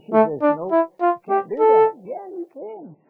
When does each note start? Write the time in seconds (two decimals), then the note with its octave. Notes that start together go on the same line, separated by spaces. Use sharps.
0.13 A3
0.42 D4
0.71 E4
1.01 F4
1.30 G4
1.59 A4